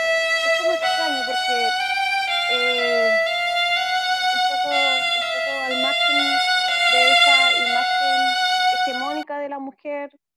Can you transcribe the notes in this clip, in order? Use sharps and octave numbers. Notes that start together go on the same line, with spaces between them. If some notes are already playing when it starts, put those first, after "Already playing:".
Already playing: E5
F#5
F#5
G5
F5
E5
F5
F#5
F5
E5
F5
F#5
F5
F#5